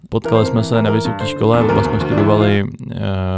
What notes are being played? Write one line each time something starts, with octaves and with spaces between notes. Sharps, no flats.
E3 A#4
C5
F2 A#4
E3
E3 A#4
E3 A#4
G2
D3 C5
D3
E2
A4
D2 A#4
D2
D2
D4
E3 E4
F4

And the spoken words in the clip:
Potkali jsme se na vysoké škole, oba jsme studovali uh,